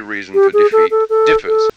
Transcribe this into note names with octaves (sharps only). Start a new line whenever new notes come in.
G4
G#4
A4
A4
A4
A4